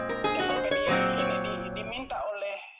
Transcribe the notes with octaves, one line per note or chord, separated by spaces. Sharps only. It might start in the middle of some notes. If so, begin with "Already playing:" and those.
Already playing: A#2 G#3 C4
A#4
G#4
F#4
C#5
C5
C#5
A#2 F#3 C4 C5
C#5